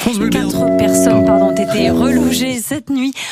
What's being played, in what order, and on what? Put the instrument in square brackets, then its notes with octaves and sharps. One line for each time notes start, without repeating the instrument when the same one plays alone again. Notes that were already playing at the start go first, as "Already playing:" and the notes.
[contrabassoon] A#1
[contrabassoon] F#2 [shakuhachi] E5
[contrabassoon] E2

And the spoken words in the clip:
Quatre personnes pardon. ont été relogées cette nuit